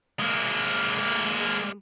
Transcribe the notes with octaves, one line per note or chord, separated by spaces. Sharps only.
G#3 A#3